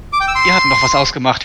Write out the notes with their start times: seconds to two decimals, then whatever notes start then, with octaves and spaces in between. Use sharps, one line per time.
0.13 D6
0.20 G5
0.28 E6
0.35 C6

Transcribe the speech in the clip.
Ihr hatten noch was ausgemacht.